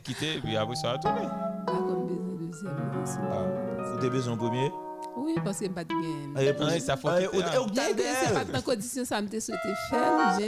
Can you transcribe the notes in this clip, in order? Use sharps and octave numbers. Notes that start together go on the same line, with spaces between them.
D#3 G5
F#3 G#3 C#4 G#4 E5
F#4 B4
A4
F6
C#3
A#2
F#2
G#5
A4
G2
B2
A#4
D#5
D#3
G6
F#3 D#4
E3
E4
D5
F#6
E5 F5
B3 D#4
F#4 A#4 G5 F#6